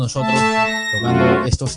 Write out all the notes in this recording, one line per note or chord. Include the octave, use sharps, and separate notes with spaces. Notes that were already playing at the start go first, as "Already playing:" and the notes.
A3 E5 A5
A#6
F#2 A3 F4 F#4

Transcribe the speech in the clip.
nosotros tocando estos